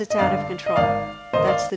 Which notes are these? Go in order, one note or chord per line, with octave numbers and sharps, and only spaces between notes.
D#5
G#1 G2 D3 D5 F5
D#5
G#1 G#2 D#3 D5 F5
G#1 G#2 D#3 C5 D#5
D5 F5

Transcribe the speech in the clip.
it's out of control. That's the